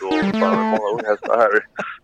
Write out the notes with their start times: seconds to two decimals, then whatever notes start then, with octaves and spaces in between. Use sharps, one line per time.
0.11 D#4
0.22 G3
0.34 A3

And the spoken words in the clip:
Och fan, är många unghästar här.